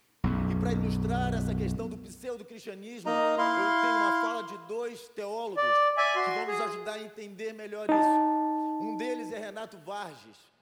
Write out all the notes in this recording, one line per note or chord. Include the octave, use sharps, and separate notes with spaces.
B1 F#2
A#3 D#4 D#5 A#5
E4 F5 C6
D5
D5 E5 G#5
F#4 C6
G#4
D#4 A5